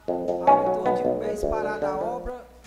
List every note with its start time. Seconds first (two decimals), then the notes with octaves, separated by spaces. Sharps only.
0.08 F2
0.28 F2
0.47 B1 C#4
0.66 F#3
0.85 B1 B3
1.05 B1
1.24 G#3
1.43 D2
1.63 D3
1.82 D3
2.01 F3